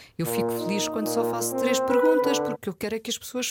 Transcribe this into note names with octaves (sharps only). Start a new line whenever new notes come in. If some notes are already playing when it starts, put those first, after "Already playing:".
A#2
D#4
A#2
C4
B4
D3